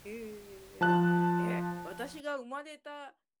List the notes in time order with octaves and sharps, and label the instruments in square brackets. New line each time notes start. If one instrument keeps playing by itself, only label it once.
[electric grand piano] F3 A5 F#6